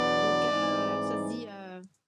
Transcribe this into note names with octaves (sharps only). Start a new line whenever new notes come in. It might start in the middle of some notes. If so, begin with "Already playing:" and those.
Already playing: E2 B2 F#3 B3 D4 D5
G#2 E3 G#3 C4 D#4